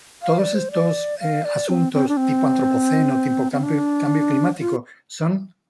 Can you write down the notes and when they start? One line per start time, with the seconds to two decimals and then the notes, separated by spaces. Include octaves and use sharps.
0.22 F5
0.39 D5
0.55 C5
0.71 D5
1.20 F5
1.45 D5
1.69 C4
1.93 C4
2.09 D4
2.17 C4
3.52 C4
3.63 D4
4.60 F4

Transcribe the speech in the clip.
Todos estos eh, asuntos tipo antropoceno, tipo cambio, climático, son